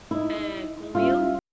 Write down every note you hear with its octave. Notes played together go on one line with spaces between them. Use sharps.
D#4 E4 D#5
G3 C#4 F4 E5